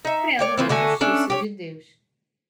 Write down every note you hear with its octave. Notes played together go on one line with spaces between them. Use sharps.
D#4 E5
C#5 D5 G5
E3 F3 C4
D3 A3 F#4 G#5
A3 C#4 D4 E5
G4 G#4 C#5